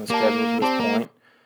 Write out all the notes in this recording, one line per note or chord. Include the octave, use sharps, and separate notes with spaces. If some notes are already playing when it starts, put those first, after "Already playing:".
A#3 G4 D5 A5
C4 G4 D5 A5
A#3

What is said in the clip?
the schedule to this point.